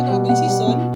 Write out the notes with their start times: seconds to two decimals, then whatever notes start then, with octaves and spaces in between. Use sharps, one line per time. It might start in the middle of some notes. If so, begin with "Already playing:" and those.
Already playing: B2 F#5
0.10 G3
0.29 B2 F#5
0.48 G3
0.67 B2